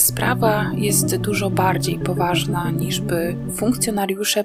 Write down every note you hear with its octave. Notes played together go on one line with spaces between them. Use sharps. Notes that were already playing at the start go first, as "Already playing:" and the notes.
B2
F#3 E4
C#3 D#4
F#3
D#4
C#3
F#3 D#4
A#2 D#4
E4
F#3
D#4
A#2
E3 D#4
C#3 E4
E3 F#4
C#3 G#4
E3 G#4
C#3 E4
E3 G#3
C#3 A#3
F#3 A#3
C#3
G#3
F#3
A#3
C#3
F#3
C#3
F#3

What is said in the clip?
sprawa jest dużo bardziej poważna, niż by funkcjonariusze